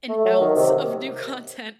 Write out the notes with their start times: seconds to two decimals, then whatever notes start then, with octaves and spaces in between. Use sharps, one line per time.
0.09 A3
0.25 F#3
0.41 D#3
0.56 C3